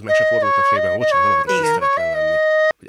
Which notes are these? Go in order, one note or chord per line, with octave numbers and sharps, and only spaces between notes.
D#5
C#5
D#5
D#5
C#5
B4
A#4
C#5
E5
D#5